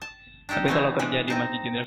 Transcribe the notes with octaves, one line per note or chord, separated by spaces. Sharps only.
A5
D4 D#4 G4 A4 D#5
E3 A3 B3 C4 E4
E3 G#3 D4 B4 D5
C4 D#4 A5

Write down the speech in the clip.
Tapi kalau kerja di Masjid Jenderal